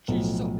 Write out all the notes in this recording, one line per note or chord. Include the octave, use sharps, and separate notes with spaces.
B1 A2 F3